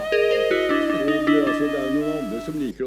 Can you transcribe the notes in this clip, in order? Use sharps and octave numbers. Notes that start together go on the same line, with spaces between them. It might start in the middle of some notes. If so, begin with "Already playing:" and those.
Already playing: D#5
G#4 A#4
A#4 C5
E4 F#4
D4 E4
D4
D#4
D4 E4
D4
D#5
E5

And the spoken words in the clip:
Ja, nettopp. og om det, altså, det er noen andre som liker